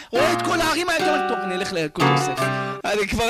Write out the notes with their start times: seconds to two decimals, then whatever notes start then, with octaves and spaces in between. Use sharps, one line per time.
0.15 A#2 G#3 F4
0.99 G3 F#4
2.00 C#3 F3 A#3 F#4 A4 B4
2.20 F#4
2.37 C3 G3